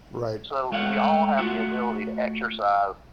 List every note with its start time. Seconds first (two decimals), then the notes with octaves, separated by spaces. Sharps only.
0.72 G#3 A3 C#5 F5 F#5
1.38 A3 F4 F#4 E5 F#5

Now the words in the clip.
Right. So we all have the ability to exercise